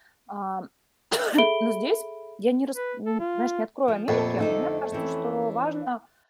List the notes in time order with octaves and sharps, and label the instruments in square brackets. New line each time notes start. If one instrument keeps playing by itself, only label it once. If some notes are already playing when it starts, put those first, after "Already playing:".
[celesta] G#4 A4 E5 B5 D7 G7
[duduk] B4
A4
F4
[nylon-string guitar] F3
[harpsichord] F2 [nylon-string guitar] A#2 B3 [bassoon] A3
[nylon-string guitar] D3 D#4 A4
E3 C4 C#4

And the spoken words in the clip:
А, но здесь я не, рас, знаешь, не открою Америки. Мне кажется, что важно